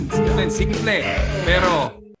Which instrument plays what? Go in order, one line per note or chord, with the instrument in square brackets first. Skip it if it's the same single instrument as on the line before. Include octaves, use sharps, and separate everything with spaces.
[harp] G#3 A4 F5 D#6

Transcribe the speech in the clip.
Simple, simple. Pero,